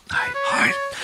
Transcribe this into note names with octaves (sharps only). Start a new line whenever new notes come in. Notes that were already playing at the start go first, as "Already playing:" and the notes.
B4
C#5
D5
C#5